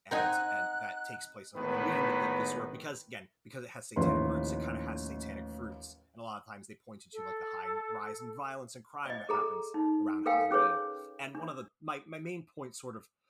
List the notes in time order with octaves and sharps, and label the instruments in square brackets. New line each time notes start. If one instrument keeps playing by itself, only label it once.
[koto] C4 D#4 G#5 [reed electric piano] D#5 F#5 A#5 [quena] F#6
[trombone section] G#1 A2 D#3 B3 B4
[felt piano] A1 D#2 F3 E4 B4 C6
[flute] A4
[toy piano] D5 D#5
G#4 A4 A#5
D#4
A4 A#4 F5 G5 G#5
C#4 G#4 B4 C#5
D4